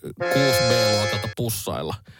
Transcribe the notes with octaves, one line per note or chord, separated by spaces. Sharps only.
F3 D4 A4 G#5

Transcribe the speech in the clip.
6B-luokalta pussailla.